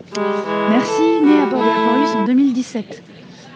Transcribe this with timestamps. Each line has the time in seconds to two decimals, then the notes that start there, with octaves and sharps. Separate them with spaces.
0.13 G3 G#3
0.46 E3 G#3
0.89 A4
1.24 G3 F#4
1.55 A3 E4